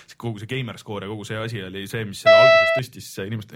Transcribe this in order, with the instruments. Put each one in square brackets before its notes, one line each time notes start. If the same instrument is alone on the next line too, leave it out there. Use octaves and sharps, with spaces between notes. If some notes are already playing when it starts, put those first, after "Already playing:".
[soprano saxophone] E5